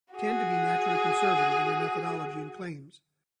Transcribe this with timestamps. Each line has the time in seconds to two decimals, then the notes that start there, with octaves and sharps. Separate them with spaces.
0.13 F#4 G#4